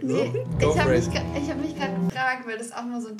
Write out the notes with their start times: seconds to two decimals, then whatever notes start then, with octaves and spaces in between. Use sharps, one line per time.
0.17 B2
0.49 A#1 D#2
0.94 E2
1.75 F3 G3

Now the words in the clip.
So, nee, ich habe mich, hab mich gerade gefragt, weil das auch mal so ein